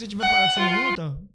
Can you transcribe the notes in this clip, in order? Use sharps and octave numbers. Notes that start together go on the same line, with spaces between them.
F#5
F4